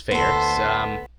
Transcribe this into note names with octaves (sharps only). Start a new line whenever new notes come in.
D2 B3 A4 C5